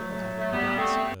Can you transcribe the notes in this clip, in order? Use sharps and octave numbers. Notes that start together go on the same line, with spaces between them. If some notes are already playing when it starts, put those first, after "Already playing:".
Already playing: F#3 A3
A3
G3 B3
A3 C4